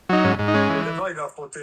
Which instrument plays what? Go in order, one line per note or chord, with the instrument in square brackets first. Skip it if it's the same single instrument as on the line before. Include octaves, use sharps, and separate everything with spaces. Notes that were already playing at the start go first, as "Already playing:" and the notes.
[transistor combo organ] F#3 D#4
G#2 C#4
G#2
D#4
G#3 C#4
E3